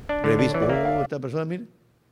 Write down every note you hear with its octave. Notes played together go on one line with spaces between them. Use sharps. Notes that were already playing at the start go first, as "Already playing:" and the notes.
D4
D3
D4 D5
C#5
E3
D5
A#3 E5
F5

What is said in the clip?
revise, oh, esta persona, mire,